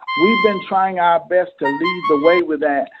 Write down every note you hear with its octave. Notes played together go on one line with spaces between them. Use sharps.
C6
A#5
C6
C#6
C6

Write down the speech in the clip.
We've been trying our best to lead the way with that.